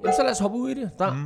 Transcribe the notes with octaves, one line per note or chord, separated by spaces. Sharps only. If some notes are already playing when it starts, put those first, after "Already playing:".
A4 A#4 C5 D#5 F#5 G5